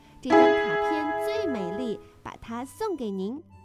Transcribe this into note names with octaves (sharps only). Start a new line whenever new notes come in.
E4 G#4